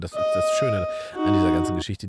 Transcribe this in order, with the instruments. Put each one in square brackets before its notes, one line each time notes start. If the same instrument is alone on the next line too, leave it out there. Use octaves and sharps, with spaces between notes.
[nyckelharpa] D#5
D#4 F#4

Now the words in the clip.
Das ist das Schöne an dieser ganzen Geschichte.